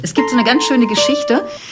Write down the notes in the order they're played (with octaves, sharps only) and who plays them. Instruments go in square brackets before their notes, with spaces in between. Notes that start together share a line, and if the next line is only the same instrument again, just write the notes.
[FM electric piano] A4 A#5 C6
[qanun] D5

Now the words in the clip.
Es gibt so eine ganz schöne Geschichte.